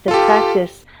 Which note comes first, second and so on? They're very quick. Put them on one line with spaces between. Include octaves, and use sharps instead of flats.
F4 A4 G4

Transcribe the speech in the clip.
that practice